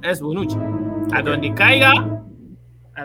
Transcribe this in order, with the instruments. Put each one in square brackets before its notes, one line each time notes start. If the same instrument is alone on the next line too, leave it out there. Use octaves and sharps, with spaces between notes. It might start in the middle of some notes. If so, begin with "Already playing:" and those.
[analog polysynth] G#1 A2 D#4 E4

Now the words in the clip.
es Bonucci. A Ok. donde caiga, a